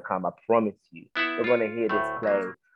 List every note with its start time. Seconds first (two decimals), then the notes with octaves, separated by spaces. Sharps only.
1.16 B3 E4 E5 F#5
1.44 F4 C#5
1.89 D2 A2 A3
2.23 F#3 A#3